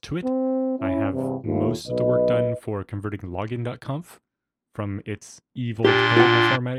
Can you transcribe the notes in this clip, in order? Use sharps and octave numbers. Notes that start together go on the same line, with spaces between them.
C4
C#4 E4
E2 G2 C3
D#2 A2 A3 F4
B1 B4 D#5
A#2 D4 G4 C6
F4 F#5